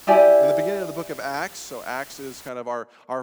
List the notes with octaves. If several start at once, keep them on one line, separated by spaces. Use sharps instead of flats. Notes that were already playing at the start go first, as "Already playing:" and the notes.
E4 G4 D5 G#5